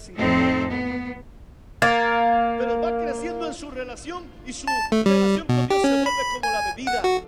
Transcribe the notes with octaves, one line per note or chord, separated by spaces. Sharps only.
F2 A2 C4 D#4 A4
B3
A#3 F5 G#6 A6
A5
A3
G3
B2
G4
C#4
B5
G#5
F#5
F#4